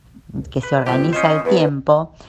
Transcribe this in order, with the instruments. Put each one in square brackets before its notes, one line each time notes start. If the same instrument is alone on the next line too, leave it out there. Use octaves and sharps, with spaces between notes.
[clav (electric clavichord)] B4
[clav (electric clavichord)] G1 G4 [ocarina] C5
[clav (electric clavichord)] C#4 F4 C5 [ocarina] D#5
[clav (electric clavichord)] E2 [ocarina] B4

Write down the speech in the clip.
que se organiza el tiempo,